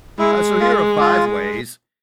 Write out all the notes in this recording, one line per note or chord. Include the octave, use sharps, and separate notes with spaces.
G#3 E4
F4
F4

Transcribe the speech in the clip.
Uh, so here are five ways